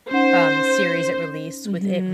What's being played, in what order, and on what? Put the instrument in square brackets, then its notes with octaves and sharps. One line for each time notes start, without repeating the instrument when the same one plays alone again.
[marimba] C#4 D#4 F#5 [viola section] C5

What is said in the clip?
um, series it released with it Mm-hmm.